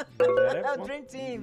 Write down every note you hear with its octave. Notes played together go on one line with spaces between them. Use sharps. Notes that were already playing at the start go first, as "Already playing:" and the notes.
B4
G4
C5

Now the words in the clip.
Galera É o bom- Dream Team.